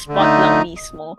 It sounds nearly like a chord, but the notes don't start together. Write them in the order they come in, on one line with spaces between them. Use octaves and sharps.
D3 A3 D#4